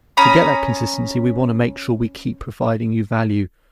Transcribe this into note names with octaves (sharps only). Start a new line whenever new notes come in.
C#4 A#5 B5 D#6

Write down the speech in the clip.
To get that consistency, we want to make sure we keep providing you value